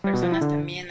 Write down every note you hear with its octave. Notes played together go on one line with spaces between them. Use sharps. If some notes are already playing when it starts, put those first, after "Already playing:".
G3
B2
F3
E4
D3